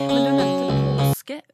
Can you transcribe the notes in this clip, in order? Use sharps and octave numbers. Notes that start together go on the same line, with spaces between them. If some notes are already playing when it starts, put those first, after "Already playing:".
Already playing: C#3
C#4
F#3
C#2
C#3